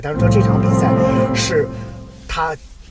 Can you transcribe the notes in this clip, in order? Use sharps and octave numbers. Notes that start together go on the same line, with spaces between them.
C2 A2 F3 C4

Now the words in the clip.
但是说这场比赛是，他